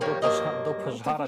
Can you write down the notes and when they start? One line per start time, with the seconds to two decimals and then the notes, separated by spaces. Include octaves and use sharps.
0.01 A2 D#3 G3 A#3 A#4 C#5
0.22 G2 F#3 A#3 D#5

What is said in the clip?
до, пожа- до Ну, пожара,